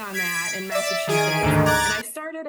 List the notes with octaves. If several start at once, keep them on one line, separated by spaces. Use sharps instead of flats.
G#6 B6 D7
D5 E5
D#3 G#4 G#5 D7
D2 G#2 D3 D#3
A#5 D6 F#6 G#6 A6